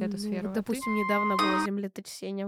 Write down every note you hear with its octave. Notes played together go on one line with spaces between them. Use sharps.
C6
D#4 D#6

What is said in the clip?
эту Ну, сферу. вот, А ты? допустим, недавно было землетрясение